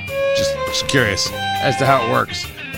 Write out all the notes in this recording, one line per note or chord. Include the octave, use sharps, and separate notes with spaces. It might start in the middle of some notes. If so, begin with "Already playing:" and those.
C#5
C5
C5
G5
C5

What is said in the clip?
Just, just curious as to how it works.